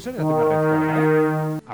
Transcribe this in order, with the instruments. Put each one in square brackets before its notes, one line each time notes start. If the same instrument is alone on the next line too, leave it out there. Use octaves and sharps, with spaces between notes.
[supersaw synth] D#3